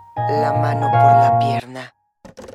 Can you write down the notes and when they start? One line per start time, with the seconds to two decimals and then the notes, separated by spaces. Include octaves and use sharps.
0.16 A#2 D#5 G#5
0.36 A#3
0.54 A#2
0.74 A#3
0.81 G#5
0.93 A#2 C#5 F5
1.12 A#3
1.31 A#2